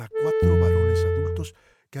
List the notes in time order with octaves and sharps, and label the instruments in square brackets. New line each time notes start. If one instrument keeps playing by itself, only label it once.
[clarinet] A4
[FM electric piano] F2